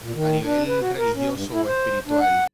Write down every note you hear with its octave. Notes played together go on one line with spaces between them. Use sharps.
A#2
D#3
D4
B4
F#4
A#4
C#4
G2
E4
C5
D4
F#5